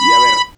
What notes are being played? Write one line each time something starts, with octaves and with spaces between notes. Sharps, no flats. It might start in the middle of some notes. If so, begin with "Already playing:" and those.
Already playing: B5